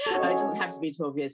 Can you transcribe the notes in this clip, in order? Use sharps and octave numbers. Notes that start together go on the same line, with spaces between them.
C#4 F#4 A4 C#5 D#5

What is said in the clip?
it doesn't have to be 12 years.